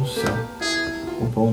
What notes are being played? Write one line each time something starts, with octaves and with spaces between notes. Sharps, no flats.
A#3 G4
E4 G#4
F4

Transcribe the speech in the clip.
no céu. O pão